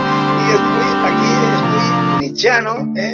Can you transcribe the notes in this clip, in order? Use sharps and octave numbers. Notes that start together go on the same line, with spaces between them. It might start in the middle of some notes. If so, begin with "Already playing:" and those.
Already playing: D3 G3 C4 C5
C3 F3 A#3 D4